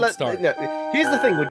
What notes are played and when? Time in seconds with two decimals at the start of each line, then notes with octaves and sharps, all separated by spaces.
0.13 G5
0.58 D#4
1.04 B2 G#5 F#6 G6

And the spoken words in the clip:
let- start. no, here's the thing with